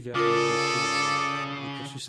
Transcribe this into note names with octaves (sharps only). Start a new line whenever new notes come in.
C#3 F4 A4 A#4 D5 D6 D#6